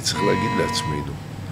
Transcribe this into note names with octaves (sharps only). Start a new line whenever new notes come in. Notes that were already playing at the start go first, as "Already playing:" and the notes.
A#3 B5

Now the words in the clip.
צריך להגיד לעצמנו,